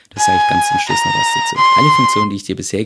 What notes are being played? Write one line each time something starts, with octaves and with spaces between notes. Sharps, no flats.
G#5
A#5
C6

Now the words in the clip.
Das sage ich ganz zum Schluss noch was dazu. Alle Funktionen, die ich dir bisher